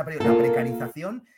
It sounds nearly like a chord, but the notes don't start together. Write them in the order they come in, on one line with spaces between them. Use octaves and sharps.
A4 A#3 F4